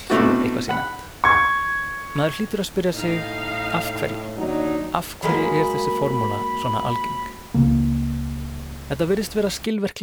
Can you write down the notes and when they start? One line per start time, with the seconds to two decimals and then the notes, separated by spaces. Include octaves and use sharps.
0.10 B2 A3 C4 D4 E4 F#4
0.69 F#5 B5
1.24 C#6 G#6
2.94 A2 D#4 F5
4.37 D#2 F#3 D4 D#4
5.23 F#3 G#3 A#3 B5
7.54 C#2 C#3 A#3